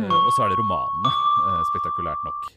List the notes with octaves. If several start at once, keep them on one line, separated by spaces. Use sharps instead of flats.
C#6
D6